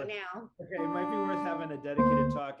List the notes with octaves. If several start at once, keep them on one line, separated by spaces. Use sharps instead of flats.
D4
D2 A#3 B3 C5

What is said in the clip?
worth, now. Okay, it might be worth having a dedicated talk,